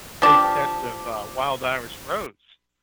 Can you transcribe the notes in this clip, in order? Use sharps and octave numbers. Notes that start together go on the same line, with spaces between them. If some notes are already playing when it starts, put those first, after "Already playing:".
F3 D4 G4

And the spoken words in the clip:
taste test of uh, Wild Irish Rose